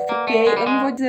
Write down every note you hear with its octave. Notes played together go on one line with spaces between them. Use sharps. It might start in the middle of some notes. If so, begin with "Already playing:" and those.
Already playing: B4 D5 F#5
A#3
A3
G#3
G3
G#3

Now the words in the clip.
fiquei, eu não vou dizer